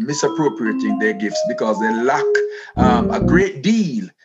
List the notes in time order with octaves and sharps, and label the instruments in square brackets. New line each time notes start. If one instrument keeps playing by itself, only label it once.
[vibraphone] B5
E4
E4
C4
F5
D#5
A5
F5
G#4
[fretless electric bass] B1 F2 F#3 A3
G3 A3
B1 F3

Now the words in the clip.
misappropriating their gifts because they lack um, a great deal,